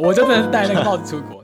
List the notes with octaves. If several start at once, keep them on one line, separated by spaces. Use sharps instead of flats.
D5
C#5
C5
G#2 F3 A#3 D#4 B4